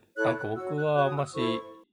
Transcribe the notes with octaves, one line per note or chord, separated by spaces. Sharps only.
E4 A4 C#5 F#6
F#6
F#4 C#5 E6
F#6
F#4 C#5 F#6
D#6
E6
E4 A4 C5 C#6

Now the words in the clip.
なんか僕はあんまし、